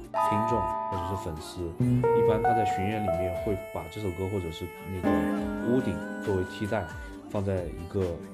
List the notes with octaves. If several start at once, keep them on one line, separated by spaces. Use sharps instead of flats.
E5 G#5 A5 B5 D#6
B2
A#4
F#5
E5
G#3 C4 D4 C5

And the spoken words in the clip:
听众或者是粉丝。一般他在巡演里面会把这首歌或者是那个屋顶作为替代，放在一个